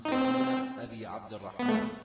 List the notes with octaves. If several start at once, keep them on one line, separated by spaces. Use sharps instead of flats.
D#4
C4
B3
A3